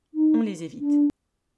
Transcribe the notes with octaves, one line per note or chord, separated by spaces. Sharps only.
D#4
D4